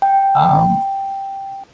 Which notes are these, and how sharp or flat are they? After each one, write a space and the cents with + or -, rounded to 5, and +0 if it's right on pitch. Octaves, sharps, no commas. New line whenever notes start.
G5 +0